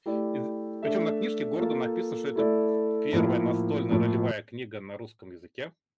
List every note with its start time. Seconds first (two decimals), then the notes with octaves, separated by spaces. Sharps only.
0.06 A3 E4 G4 D5
0.83 A3 D4 A4 E5
1.59 A#3 F4 A4
2.36 A3 E4 A4 D5
3.13 A2 F3 A#3 E4
3.89 A2 F3 A#3